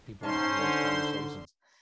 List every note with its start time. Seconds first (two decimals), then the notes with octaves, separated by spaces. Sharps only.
0.23 C#4 D#4 C5 A5 C6
0.58 D3